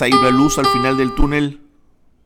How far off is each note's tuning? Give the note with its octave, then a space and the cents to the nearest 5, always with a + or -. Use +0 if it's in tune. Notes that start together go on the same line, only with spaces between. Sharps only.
G4 +40
G4 +20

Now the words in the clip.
¿Hay una luz al final del túnel?